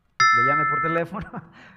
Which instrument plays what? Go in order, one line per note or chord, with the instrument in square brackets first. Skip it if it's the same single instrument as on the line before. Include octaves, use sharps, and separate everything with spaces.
[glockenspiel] E6 A6 C7